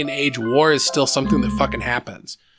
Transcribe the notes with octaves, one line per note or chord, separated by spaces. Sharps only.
D5 E5
C6 F#6
C5 E5 F5 G5
C2 G#3 A3 C6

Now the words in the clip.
and age, war is still something that fucking happens